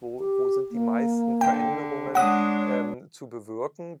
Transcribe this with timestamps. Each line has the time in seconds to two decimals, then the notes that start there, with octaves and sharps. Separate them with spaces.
0.19 G4
0.71 A#3
1.41 D3 G5
2.15 G#3 D4 C#5 F#5 D#6